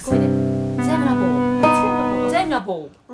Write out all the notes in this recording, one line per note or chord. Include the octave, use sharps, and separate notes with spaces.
G2 C3
B3
D#4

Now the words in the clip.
すごいね。ゼミナボー。ゼミナボー。